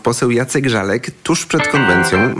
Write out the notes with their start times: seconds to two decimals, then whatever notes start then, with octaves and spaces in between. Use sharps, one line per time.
1.60 D4 A4
1.74 E3 G4 C5 F#5 A#5
2.14 A4 C5 G5